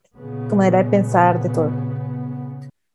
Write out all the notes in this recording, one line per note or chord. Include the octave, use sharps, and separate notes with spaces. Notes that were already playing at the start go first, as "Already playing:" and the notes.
A#2 C#3 B3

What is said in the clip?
tu manera de pensar, de todo?